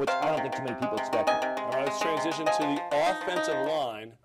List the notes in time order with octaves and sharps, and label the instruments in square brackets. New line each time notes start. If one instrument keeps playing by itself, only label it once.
[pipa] C3 C5 F5
D#3
C3
C3
C3
G#3
C3
D#3
C3 D#5 G#5
C3
G#3
C3
G#3
G#3
C3
G#3
F3 D#5 G#5
F3
F3
F3
D#4
F3
D#4
F3
F3